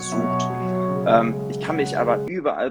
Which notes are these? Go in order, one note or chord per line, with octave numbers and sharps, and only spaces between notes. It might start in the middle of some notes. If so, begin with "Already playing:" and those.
Already playing: B2 F#3 C#5 F#5
B2 E5
F#3
C#3
G#3
C#3 F#5
G#3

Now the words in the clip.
sucht. Ähm, ich kann mich aber überall